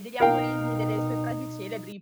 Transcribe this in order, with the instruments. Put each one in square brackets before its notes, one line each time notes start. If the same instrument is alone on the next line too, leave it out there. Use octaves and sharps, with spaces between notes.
[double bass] B2 D#4 [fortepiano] A#4 F5 G5